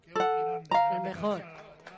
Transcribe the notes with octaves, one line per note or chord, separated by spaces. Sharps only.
A4 F#5
F5 A#5